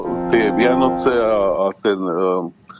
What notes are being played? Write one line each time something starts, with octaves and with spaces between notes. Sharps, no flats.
D#3 F3 C4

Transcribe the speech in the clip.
tie Vianoce a, a ten e,